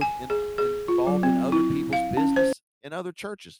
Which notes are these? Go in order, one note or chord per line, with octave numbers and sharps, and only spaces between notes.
G#5
G#4
G#4
F4
F#3
C4
E4
F5
C#4
C5